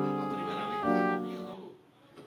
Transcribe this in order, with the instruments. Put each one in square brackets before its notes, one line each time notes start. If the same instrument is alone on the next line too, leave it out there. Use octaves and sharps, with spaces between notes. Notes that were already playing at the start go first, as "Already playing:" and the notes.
Already playing: [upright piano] D3 G3 C4 [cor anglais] G#4
[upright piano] F#3 A#3 D4 [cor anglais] G4